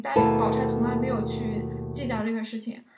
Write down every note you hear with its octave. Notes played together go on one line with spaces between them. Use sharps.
D#2 B2 A3 E4 B4 A5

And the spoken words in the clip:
黛玉、宝钗从来没有去计较这个事情。